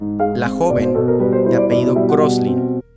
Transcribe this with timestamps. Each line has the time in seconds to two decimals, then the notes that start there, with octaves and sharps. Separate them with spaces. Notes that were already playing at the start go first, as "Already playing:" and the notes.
Already playing: G#2
0.19 G#3 F5
0.44 C4
0.70 B2 D5
0.83 C5
0.95 B2 A4
1.08 A#4
1.20 G3 B4
1.32 C5
1.45 E4 C5
1.58 D5
1.71 B2 D5
1.83 D5
1.96 G3 E5
2.09 F#5
2.21 B2
2.47 C4